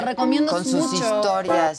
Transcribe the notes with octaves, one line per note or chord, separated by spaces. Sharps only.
C#5
D#4 C5 A#5
C4
E5
E4 C5 C#5 E5 G#5